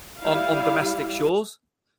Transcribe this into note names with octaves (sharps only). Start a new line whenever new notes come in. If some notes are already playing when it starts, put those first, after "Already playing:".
G3 E4 F5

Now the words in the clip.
on on domestic shores